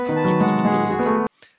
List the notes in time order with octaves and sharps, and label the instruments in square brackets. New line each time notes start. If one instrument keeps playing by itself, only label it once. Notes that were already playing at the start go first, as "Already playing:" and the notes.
Already playing: [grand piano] B3 [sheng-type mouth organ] B4
[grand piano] D#3
[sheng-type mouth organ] A5
[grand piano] F#3
[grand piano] G#3 [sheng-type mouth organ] F#5
[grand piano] G#3 [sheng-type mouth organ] G#4
[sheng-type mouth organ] F#4
[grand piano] B3
A3